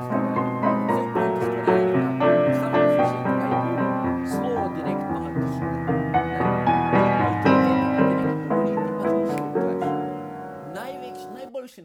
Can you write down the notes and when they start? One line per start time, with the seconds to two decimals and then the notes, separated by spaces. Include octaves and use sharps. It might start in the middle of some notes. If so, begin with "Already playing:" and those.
Already playing: B2
0.10 G#3 C4 D#4
0.36 B2 C6
0.62 G#3 C4 D#4 B5
0.89 A#2 A#5
1.15 F#3 A3
1.41 A#2
1.67 F#3 A3
1.94 C3
2.20 F3 A3 D4
2.47 C3
2.73 F3 A3 D4
2.99 B2 G5
3.25 G3 C4
3.51 B2 G5
3.78 G3 C4
4.04 F2
4.30 D3 G3
4.56 F2 G5
4.83 D3 G3
5.09 E2
5.36 C3 D#3
5.61 E2
5.87 C3 D#3 F5
6.14 E2 F#5
6.40 B2 G3
6.67 E2 G#5
6.93 B2 G3
7.19 G#2
7.45 D#3 G3 C4
7.72 G#2
7.98 D#3 G3 C4
8.24 D#3
8.50 G#3 B3 E4
8.77 D#3 A5
9.03 G#3 B3 E4
9.29 D3
9.55 F#3 A#3 C#4
9.82 D3 F5